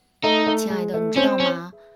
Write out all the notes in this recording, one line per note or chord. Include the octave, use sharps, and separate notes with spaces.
A3 D#4
A3
G#3
A3
C4 C#4
C#4